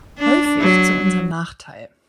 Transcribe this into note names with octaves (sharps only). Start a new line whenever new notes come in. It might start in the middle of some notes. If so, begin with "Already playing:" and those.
D4
F#3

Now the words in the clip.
häufig zu unserem Nachteil.